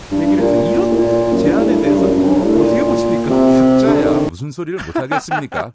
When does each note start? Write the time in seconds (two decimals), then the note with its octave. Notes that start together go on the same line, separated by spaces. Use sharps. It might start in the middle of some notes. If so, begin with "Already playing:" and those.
0.11 G2
0.26 G2
0.39 A#2
0.92 A2
0.97 A#2
1.33 F#2
1.44 G2
1.56 A2
1.71 G2
1.85 G2
1.99 F#2
2.14 F#2
2.28 G2
2.42 A2
2.57 A#2
3.30 C3
3.87 D3
4.02 D#3